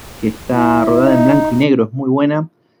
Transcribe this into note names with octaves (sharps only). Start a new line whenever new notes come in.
E4
D#4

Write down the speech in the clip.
que está rodada en blanco y negro, es muy buena.